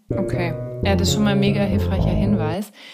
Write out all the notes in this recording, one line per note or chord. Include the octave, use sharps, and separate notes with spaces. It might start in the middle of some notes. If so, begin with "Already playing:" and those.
A#2
B2
F2
C#3
G#2
F2
G#1
A2